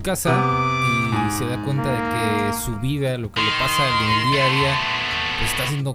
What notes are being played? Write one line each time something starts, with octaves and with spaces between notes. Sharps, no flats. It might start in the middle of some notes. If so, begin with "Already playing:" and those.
C3 B3 D6
G#2 G#5
A#3
D#3 C6
A3 B3